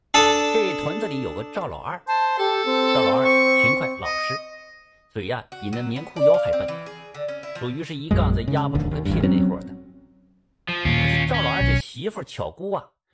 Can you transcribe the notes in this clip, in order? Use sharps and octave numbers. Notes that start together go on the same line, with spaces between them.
D4 A4 A5 D#6
C5 A5
G4 A4
C4
C#6
D#5
F#4
F#3
B3
D5
F5
C4
E3
G#4
D3
C#4
E4
F3
A#1 F#2 G#3
C#3
D1 D#2 D3
D#2
A1 G2
F#3 C4 C#4
F3
D#2 A#2 C#4 F4
C#4
B1